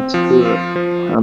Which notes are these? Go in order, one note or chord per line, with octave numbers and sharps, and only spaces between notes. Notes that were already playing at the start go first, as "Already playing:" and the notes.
Already playing: C4
F3
F4
F3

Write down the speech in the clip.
petit peu, un